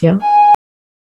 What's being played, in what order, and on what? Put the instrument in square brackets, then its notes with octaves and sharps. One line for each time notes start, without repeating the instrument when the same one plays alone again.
[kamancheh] G#5